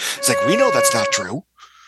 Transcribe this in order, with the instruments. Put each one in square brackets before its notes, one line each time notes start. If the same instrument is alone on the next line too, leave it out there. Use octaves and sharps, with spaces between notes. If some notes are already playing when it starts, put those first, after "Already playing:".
[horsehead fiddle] C#5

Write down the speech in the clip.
It's like, we know that's not true.